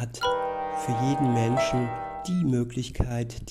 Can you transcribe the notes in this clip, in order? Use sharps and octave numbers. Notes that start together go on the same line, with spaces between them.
G2 D#3 B4 G5 B5 F6
E5